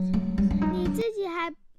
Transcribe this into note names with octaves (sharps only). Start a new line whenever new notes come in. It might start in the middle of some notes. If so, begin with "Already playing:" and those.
Already playing: F#3
A3
G3
D4
D#4
D4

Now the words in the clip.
你自己还